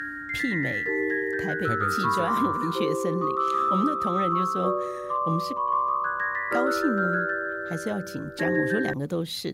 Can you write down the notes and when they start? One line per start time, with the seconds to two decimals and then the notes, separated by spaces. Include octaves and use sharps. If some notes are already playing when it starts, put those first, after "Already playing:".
Already playing: D4 F6 G6 G#6 A#6
0.29 C7
0.39 A6 B6
0.51 A#6 C7
0.63 A6 B6
0.74 A6 B6
0.86 D#4 G4 A#4 A6 B6
1.10 G#6 A#6
1.33 G6 A6
1.49 F#6 G#6
1.65 E6 F#6
1.80 D#6 F6
2.04 B5 C#6
2.27 C6 D6
2.75 E4 G4 C5
3.21 C#6 D#6
3.37 D6 E6
3.54 D#6
3.61 E6
3.68 D#6
3.77 E6
3.84 D#6
3.93 E6
4.00 D#6
4.08 E6
4.16 D#6
4.23 E6
4.31 C#6 D#6
4.63 F#4 B4 D5 C#6 D#6
5.09 C6 D6
5.56 B5 C#6
5.68 C#6
5.72 C6 D6
5.88 C#6 D#6
6.04 F#6 G#6
6.20 G#6 A#6
6.35 A6 B6
6.51 E4 G4 B4 D5 D#6 F6
6.66 E6 F#6
6.82 G6 A6
6.98 F6 G6
7.13 F#6 G#6
7.29 G6 A6
8.39 D#4 G4 C5 G#6 A#6
8.55 G#6 A#6
8.70 G6 A6